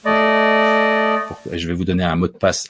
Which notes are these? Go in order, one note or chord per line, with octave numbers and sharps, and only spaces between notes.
A3 D5 D#5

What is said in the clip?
que je je vais vous donner un mot de passe.